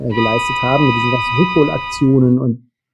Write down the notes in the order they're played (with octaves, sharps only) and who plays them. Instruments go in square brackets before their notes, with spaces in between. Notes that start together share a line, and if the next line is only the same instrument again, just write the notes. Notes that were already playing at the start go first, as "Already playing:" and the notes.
[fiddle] B5 D#6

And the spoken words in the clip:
äh, geleistet haben mit diesen ganzen Rückholaktionen und